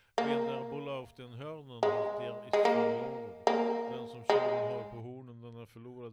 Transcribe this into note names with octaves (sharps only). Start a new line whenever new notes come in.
A#3
G#3
G#3
A#3
A#3
G#3